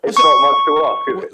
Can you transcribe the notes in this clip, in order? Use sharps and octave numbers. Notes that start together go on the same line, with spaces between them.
C#6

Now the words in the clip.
It's not much to ask, is it?